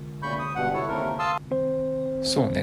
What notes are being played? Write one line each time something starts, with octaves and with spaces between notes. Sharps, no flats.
D2 A#2 C#3 B5 C#6 G6
D#6
G2 B2 F#5
E4 A4 C#5
D#2 C3 A3 A#4
F5 A5 C6 D#6 E6